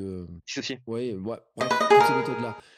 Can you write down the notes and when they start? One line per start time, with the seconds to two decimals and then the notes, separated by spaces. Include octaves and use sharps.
1.61 D#5
1.71 B4
1.80 D#5
1.90 G#4
2.00 A#4